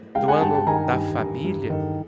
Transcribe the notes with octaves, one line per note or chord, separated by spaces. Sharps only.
G#3 F5 G5
F#5 G#5
G2 G5 A5
G5 A5
D#3 G#5 A#5
G2
G2
G2
D#3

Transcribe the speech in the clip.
do ano da família,